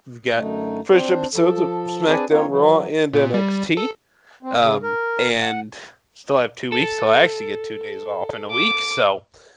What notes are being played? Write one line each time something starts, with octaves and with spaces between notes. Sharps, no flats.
F#2 D3 A3 D#4
C4 D4 C5
F3 A4
C4 D4 G#4 B4 D5 G#5
A#3 C4 D#4 F4 C#5
E3 F#3
A#2
G3
A4
C4
C#3
A#4
F#5
A4
D6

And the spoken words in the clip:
we've got fresh episodes of SmackDown, Raw, and NXT. Um, and still have two weeks, so I actually get two days off in a week. So,